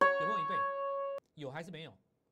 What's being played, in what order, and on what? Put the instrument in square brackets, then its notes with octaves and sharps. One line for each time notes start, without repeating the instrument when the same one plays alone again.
[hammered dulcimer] C#5